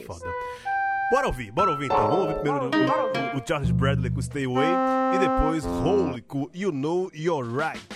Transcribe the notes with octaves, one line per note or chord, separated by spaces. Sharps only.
B4
G5
E6
G#2 D3 F#3 A5
D#4
C5
A#3
D2 B2 F3
C4
F2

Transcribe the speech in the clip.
É foda. Bora ouvir, bora ouvir então. Vamos ouvir primeiro ouvir, o. O, o, Charles Bradley com Stay Away e depois Hole com You Know You're Right.